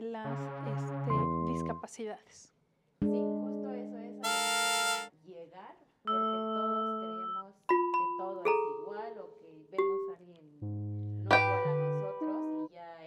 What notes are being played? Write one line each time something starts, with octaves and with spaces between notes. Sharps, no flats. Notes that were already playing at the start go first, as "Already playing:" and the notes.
C#3
E2 C6
G#3 D4
A4 A#4 F5
A3 E6
F4 B5
B5
G#4 A4 A#5
G4
G#2
G4 B4 G5
D3
D#4